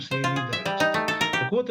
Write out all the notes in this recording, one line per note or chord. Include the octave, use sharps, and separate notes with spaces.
C5
F4
G#4
E5
G3
D#4
A3
A4
A#4
G4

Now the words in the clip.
средней дальности. Так вот,